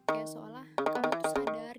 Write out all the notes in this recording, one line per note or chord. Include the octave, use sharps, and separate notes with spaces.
D#3
C#3
D#3
B3
D#3
E3
D#3
C#3
D#3